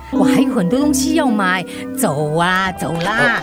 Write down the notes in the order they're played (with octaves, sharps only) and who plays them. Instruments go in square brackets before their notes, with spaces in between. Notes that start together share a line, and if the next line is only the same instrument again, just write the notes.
[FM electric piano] C4 D4 B4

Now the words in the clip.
我还有很多东西要买，走啊走啦。